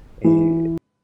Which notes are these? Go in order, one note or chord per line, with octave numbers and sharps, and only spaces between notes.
E3